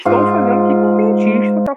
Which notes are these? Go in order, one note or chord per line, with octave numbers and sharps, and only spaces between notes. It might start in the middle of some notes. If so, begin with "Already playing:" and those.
G#2 F4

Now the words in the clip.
estão fazendo? O que, que um dentista está